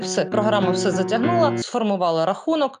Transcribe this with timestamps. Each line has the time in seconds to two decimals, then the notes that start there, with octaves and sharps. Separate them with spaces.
0.01 F#3
0.32 A#2
0.62 F#3
0.93 F#3
1.23 A#2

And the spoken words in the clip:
Все програма все затягнула, сформувала рахунок.